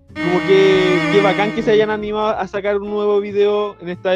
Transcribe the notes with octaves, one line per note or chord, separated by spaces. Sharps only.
E3 D#4